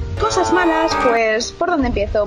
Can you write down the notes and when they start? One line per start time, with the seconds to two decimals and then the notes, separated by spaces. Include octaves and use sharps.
0.17 A2
0.52 G5 A#5 D#6
0.91 G3 C#4 D4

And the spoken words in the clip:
cosas malas, pues ¿por dónde empiezo?